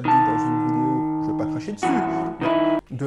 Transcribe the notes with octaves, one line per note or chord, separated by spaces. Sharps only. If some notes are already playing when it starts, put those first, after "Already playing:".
D#3 A5
F#2 A2 E3 F#4
D#3 D#4 E4